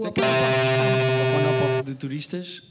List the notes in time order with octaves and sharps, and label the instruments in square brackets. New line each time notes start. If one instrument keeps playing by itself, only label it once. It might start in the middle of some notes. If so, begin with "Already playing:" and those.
[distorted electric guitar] G4 E5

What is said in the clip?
daquela- Oponopov, sabem? Oponopov de turistas,